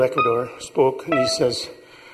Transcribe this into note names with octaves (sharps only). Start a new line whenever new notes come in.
D#6
E5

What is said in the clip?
Ecuador, spoke, and he says,